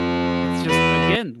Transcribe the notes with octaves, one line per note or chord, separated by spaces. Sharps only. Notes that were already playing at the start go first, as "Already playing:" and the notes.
Already playing: F2 F3
E2 E3 B4